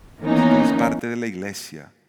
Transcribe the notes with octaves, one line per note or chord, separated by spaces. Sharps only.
D#3 E3 A#3 B3 C#4 D#4